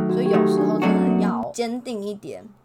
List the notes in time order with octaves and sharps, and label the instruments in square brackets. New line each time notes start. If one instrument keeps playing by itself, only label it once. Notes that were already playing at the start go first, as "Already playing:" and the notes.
Already playing: [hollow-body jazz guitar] D#3 F#3 A3
[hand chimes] F#4
G4
[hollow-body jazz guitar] D#3 F#3 A3 [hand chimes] F#4
[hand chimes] D4
[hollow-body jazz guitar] F#2 F#3 A3 D4 F#4 [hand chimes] C4
[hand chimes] A#3